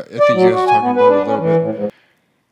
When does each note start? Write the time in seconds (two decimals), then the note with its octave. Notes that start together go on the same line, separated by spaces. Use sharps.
0.20 D5
0.33 F#3
0.52 F#4
0.68 G#5
0.82 B3
0.96 B4
1.08 D4
1.26 C#4
1.38 E3
1.60 A2
1.75 G#2